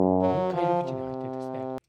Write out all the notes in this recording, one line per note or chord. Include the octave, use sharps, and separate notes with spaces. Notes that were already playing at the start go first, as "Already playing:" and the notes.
Already playing: F#2
F#3
F3
C3